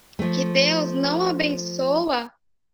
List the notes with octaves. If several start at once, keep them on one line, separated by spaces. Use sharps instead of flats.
F3 A3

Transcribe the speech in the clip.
que Deus não abençoa